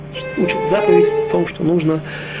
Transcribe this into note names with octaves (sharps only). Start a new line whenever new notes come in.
C5
A4
G#4
A4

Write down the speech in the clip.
учит заповедь о том, что нужно,